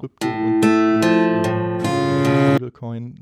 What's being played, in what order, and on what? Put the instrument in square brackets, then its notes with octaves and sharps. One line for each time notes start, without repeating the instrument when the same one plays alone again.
[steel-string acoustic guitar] A2
A3
F3
A2
[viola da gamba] C#3 [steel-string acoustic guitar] F4
[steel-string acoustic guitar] B2